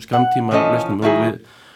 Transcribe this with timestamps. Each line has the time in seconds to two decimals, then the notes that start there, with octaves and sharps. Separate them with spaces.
0.13 F#5
0.51 E3 F3 C#4 A4 D#5
1.02 D#3 F#3 E4 G#4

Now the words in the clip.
skamtíma lausnum og við